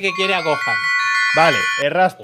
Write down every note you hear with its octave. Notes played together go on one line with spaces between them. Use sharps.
C#6
C7
F6
C#6 C#7
F#6
B6
F#6
C#6 B6
C#6 A6
F#6 C7
C#6 D7
F#6 F#7
G7
F#6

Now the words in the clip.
que quiere a Gohan. Vale, Errasti.